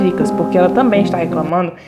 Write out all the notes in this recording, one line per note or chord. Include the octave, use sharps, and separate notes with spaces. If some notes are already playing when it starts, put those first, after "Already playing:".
Already playing: C4
G3
G#3
G3
F3
F3